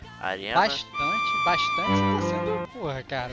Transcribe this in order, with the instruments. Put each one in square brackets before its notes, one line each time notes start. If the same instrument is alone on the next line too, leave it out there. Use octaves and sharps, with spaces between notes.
[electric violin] D6
[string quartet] G2 G3 B5
F3